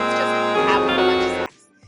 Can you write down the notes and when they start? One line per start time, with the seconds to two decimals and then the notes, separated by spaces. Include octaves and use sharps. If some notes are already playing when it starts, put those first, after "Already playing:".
Already playing: A#2 G#3 C4
0.54 F2 D#3 F#3 C4 G#4
0.88 F4
0.97 F#4